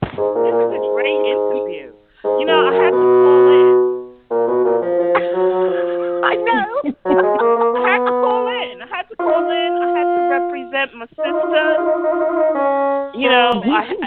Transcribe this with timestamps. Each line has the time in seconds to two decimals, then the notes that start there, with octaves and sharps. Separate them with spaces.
0.17 G#2
0.35 A#2
0.51 A#2
0.70 G#2
2.24 G#2
2.47 F#2
2.69 F#2
2.92 B2
4.31 A#2
4.47 B2
4.64 A#2
4.82 F3
4.99 F3
5.16 F3
5.33 F#3
5.50 F#3
5.68 F3
7.05 F#3
7.23 G#3
7.40 A#3
7.56 A#3
7.73 B3
9.19 F4
9.27 D#4
9.36 F4
11.18 D#4
11.26 F4
11.35 D#4
11.43 F4
11.52 D#4
11.61 F4
11.68 D#4
11.78 F4
11.86 D#4
11.95 F4
12.04 D#4
12.12 F4
12.20 D#4
12.30 F4
12.37 D#4
12.55 C#4
13.24 B3